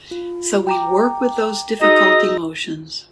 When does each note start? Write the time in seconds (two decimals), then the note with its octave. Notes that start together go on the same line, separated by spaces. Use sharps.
0.11 F4
0.67 G5 A#5 D6
1.81 D#4 F#4 G#4 D#5 E6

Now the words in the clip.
So we work with those difficult emotions.